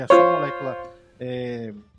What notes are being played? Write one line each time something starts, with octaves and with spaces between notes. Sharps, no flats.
F4 C5 C#5